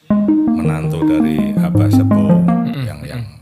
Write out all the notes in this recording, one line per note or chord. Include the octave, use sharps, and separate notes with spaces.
G#3
D#4
A#3
D#3
D#3
D#4
A#3
G#3
F3
G#2
C4
G#3
F3
A#3